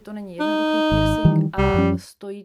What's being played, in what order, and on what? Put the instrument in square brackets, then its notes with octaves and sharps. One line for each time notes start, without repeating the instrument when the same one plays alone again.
[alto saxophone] D#4
[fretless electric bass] G#1
D#3 E3 G3
[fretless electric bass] C2 [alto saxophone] G3
[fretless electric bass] F#2 F3 C#4